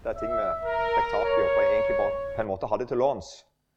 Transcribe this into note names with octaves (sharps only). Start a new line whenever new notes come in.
E5
A#4
C#5